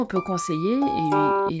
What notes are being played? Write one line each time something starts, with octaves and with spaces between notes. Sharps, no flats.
D6
G#5
G3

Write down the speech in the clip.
on peut conseiller. Et,